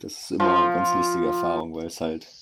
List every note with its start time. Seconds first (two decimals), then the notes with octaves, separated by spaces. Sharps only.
0.40 F3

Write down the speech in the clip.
Das ist immer ganz lustige Erfahrung, weil es halt,